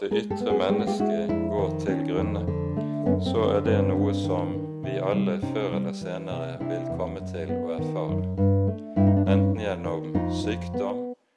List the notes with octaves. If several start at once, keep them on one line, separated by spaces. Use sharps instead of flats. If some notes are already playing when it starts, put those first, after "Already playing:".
G#3 G#4 A#4
G4 A4
B3
F#4 G#4
G#3 G4
F#4
F4 G4
G#3 E4 F#4
F2 D4 E4
D#3
D#3 C#4 D#4
F2
D3
A3
F#2 B3 C#4
C4
D3
C4
G2 C4 D4
G2
D#3
D#3
C3
G3
C3 C#4 D#4
G3
E3
C3
C3 D4 E4
E2
F#2
B3
D#3
F#2
G2
A3
G2 E4
D#4
D4
G2 C#4 D#4
F2
D#3
F2 D#4 F4
F2
B3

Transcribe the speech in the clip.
det ytre mennesket går til grunne, så er det noe som vi alle før eller senere vil komme til å erfare, enten gjennom sykdom